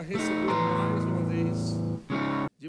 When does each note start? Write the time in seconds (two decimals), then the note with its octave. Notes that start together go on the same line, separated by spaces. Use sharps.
0.15 A3 D#4
0.48 E2 A2 C#3 B4 A#5 C6
2.10 C#3 G#3 C#4 D#4